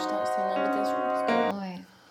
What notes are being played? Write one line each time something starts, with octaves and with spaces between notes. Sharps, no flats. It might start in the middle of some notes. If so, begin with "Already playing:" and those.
Already playing: D#4 F#4 C5 D#5 F#5
C#4
A#3